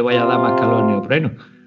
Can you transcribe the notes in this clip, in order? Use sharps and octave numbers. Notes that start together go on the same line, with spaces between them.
C3 F4